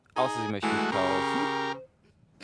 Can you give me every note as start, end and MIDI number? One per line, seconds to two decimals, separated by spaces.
0.16 0.46 63
0.16 0.50 68
0.63 0.86 52
0.63 0.91 56
0.63 0.91 57
0.63 0.91 66
0.92 1.74 49
0.92 1.72 67
0.92 1.72 70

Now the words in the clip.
außer Sie möchten kaufen.